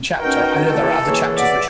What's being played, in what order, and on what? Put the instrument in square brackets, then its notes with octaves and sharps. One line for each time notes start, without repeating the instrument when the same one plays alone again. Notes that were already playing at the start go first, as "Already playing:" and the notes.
[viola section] C#4 G5 [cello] D#4 F#4 [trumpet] A#4 [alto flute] B4
[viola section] E3 A#3 [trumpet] A4
[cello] G#4 C#5 [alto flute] B4
[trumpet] D5 [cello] E5 [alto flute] F#5